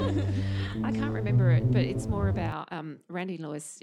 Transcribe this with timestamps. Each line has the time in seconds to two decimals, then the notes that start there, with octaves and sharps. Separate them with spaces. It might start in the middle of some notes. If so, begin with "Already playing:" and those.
Already playing: G2
0.75 A2
1.29 B2
1.42 B2
1.55 A2
1.64 C3
1.68 B2
1.82 C3
1.95 A2
2.08 E2
2.21 G2
2.34 A2